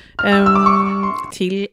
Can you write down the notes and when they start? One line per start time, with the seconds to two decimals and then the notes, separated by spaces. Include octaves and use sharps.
0.19 F6
0.32 E6
0.46 E6
0.55 D6
0.66 C#6
1.03 C6